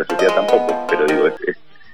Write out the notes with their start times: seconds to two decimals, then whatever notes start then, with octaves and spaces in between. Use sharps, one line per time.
0.10 F3
0.19 D#5
0.29 G#3
0.48 B3
0.69 F3
0.89 F3
1.08 D#3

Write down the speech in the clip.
la sociedad tampoco, pero digo, es,